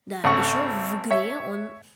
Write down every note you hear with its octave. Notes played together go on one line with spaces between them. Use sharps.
G#1 C#3 A3 F#5 C#6
C#5 E5